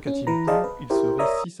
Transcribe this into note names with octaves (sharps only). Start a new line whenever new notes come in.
C#4
E3 B4 A#5
G#4 C5 D5 D#5 F5 A5
B4
E4 G4 A#4 C5
A#4 C#5 D5 E5 A#5 D#6